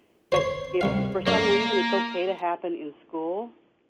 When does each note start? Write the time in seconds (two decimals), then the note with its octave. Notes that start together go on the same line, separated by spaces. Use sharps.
0.32 C5 C#5 C6
0.81 C2 G3 F5
1.27 F#2 A#3 D5 F5